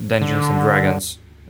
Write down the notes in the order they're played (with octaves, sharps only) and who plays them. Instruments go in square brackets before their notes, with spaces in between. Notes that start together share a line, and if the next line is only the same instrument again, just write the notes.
[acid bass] D3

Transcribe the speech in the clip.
Dungeons and Dragons?